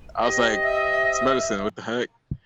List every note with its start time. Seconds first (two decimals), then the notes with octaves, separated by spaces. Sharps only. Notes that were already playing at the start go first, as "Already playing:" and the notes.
0.23 G4 C5 D#5
0.63 E5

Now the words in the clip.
bag?" I was like, "It's medicine." What the heck?